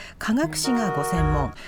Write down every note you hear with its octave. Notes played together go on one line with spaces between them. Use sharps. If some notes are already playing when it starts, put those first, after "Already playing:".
D#3
F#4 A#4 D#5
A1 E2 G#6